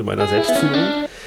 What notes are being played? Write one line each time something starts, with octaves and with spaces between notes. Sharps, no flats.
G#4
E4
B3
C#4
D4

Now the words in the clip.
in meiner Selbstführung